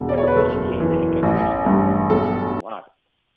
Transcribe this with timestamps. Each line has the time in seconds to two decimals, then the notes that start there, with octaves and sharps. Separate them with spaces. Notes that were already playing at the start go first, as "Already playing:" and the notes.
Already playing: E1 D3
0.09 D5
0.18 C#5
0.27 B4
0.36 F#1 A4
0.80 E3
1.23 A1
1.66 G2
2.10 B1 A4